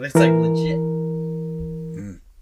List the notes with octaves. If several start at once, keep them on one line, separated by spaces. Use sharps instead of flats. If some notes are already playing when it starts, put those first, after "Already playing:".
E3 A#4